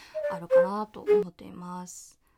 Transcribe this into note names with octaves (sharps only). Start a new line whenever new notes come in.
D#5
D5
C5
G#4